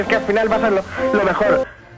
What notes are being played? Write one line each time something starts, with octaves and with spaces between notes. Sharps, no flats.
F3 A3 C4
F3 A3 C4
C4 F4 C5
C4 F4 C5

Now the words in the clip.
Es que al final va a ser lo, lo mejor.